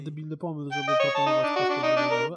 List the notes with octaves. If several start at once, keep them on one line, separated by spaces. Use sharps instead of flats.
G5
D#5
C#5
A5
D#4
D4
F#4
D4
D#4
D4
A#4